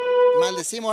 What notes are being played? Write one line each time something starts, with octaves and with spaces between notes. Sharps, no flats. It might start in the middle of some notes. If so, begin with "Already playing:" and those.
Already playing: B4